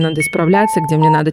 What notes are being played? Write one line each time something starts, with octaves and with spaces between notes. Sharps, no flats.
G7
C#7
A5
A#5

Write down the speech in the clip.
надо исправляться, где мне надо